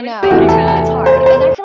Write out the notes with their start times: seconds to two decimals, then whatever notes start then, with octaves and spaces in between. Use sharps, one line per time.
0.23 G4
0.30 E2 C3 E3 A3 E4 F#4
0.49 A4
0.68 A4
1.06 C5
1.26 C5